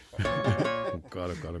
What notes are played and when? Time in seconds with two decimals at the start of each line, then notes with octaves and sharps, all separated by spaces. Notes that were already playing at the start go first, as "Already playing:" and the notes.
0.25 A#2 C#5
0.44 A#2
0.64 A#2 C#5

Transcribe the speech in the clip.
oh Gott, oh Gott, oh Gott.